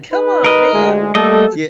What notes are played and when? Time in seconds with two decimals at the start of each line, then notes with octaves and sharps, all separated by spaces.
0.12 D#4 B4
0.44 A#4 D#5
0.74 D2 G#3
1.15 G3 A3 A#3 A4 D#5